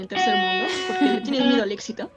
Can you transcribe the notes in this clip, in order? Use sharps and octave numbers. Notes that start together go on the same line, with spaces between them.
F#4
C#4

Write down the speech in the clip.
el tercer mundo, porque le tienes miedo al éxito.